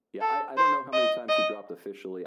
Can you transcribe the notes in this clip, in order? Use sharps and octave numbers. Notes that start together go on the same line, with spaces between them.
A4
C5
D#5
D#5